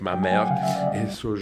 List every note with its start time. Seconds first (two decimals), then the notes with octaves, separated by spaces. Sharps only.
0.13 F#3 G5
0.23 G#5
0.31 A3 G5
0.41 F#5
0.50 C#3 F5
0.63 E5
0.69 C#3
0.76 D5
0.88 G3 D#5